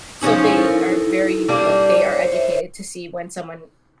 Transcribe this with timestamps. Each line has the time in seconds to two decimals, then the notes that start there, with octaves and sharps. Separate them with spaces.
0.22 F3 G#3 C#4 D#4
0.44 E4
0.57 A4
0.65 A#4
1.49 G3 A#3 D4
2.01 C#5
2.12 C5
2.33 E5